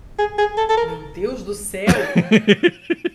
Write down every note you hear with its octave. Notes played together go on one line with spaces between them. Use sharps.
G#4
G#4
A4
A4
A#4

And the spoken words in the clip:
Meu Deus do céu!